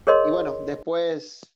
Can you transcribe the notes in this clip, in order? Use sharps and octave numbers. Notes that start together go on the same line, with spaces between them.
G#4 A#4 C#5 D#5 C6